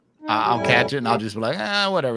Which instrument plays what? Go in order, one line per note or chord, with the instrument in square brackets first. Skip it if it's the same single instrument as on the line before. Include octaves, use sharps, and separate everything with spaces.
[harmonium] D#4
C3 F#3
F2 A2 G3 E4 G#5
C3 A3 A#3 G#4